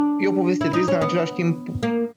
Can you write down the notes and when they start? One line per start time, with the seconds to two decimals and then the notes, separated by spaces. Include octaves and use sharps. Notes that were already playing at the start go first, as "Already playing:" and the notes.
Already playing: D4
0.61 E4
0.73 D#4
0.88 C#4
1.01 B3
1.83 A#3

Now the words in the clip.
e o poveste tristă, în același timp